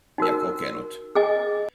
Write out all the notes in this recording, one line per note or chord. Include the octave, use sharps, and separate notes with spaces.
D#4 F#4 A#4
G#4 D#5 G#5